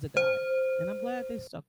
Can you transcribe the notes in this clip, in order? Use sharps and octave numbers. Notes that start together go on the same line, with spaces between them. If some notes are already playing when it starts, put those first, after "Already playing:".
C5